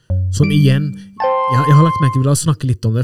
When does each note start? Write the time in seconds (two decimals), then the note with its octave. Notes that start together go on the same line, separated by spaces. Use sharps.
0.10 F#2
0.43 G3 D7
1.20 C5 G5 A5 C6